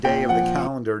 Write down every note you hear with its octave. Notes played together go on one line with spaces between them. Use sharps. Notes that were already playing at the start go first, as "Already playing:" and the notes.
A#2 G5
F3 F#5